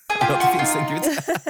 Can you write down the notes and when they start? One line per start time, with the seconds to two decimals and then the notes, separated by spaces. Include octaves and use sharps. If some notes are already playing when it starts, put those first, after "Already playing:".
0.10 G#4
0.21 F4 G4
0.40 F#4
0.59 D#4 F4